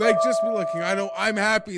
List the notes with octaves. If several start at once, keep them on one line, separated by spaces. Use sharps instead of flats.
D5 E5 D6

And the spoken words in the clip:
Like just be looking. I don't. I'm happy